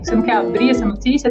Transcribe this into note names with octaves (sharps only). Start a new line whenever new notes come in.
E4 F4
A#3 F4
E4 G4